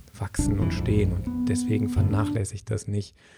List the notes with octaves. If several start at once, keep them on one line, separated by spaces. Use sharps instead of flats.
E1 C2 F#2 D4
F2 C3 E3
A#1 F2 G#2
B3
F#2 A2 D3 B3
D4